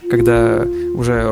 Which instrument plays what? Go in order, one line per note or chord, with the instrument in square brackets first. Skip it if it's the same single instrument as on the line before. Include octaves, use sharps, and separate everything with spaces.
[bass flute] F4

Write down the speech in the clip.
когда уже